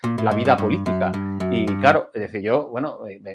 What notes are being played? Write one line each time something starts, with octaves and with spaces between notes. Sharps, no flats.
A#2
A2
G#2
G2
G2
F#2
G2
F#2
G2